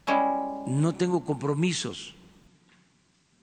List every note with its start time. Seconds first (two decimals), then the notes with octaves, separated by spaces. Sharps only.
0.07 G3 G#3 C#4 E4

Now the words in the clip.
no tengo compromisos,